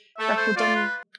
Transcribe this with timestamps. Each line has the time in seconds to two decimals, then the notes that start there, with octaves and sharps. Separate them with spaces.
0.17 A3 A4 E5
0.37 C5
0.56 F4 D5
0.76 B4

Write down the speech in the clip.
tak potom